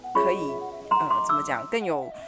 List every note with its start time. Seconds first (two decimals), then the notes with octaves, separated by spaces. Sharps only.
0.15 C#4 F4 G#4 C#5 B5 C#6
0.91 A#5 C6
1.10 C6 D6
1.29 D6 E6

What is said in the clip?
可以，呃，怎么讲，更有